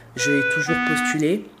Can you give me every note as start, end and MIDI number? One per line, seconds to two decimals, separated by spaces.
0.18 0.62 71
0.67 1.11 59